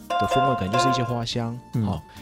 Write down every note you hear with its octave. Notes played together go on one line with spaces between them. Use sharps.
C5 F5
C3 C5 F5
A#3 F4 C5 F5